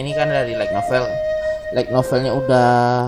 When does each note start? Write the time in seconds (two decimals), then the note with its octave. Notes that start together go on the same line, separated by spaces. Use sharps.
0.09 D#5
0.60 D#5
0.73 F5
0.87 D#5
1.61 D#5
1.74 D#5
1.86 D#5
1.99 C5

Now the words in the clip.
ini kan dari light novel. Light novelnya udah